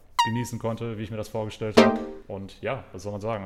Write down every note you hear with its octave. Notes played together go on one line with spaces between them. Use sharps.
A#5
A3 A#3 D#4 G4 C5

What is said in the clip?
genießen konnte, wie ich mir das vorgestellt habe. Und ja, was soll man sagen?